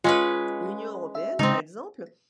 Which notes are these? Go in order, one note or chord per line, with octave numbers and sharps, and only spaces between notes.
G#3 C#4 F4 B4
E5
C#3 G#3 C4 D#4